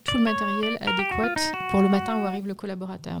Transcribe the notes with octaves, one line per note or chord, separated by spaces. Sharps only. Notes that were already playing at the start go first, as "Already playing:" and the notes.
D5
C#5
D5
A#4
G4
F#4
F4
D#4
F#4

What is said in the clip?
tout le matériel adéquat pour le matin où arrive le collaborateur.